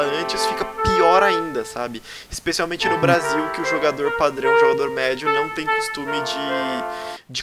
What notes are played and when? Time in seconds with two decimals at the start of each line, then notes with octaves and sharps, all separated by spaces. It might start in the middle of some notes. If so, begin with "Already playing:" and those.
Already playing: A3 C4 G4
0.37 A4
0.78 A4
2.81 A3 E4 G4 A4
3.23 A#4
3.63 C5
4.04 A#4
4.45 A#4
5.26 A4
5.67 A4
6.07 A3 D4 F4 A#4
6.48 C5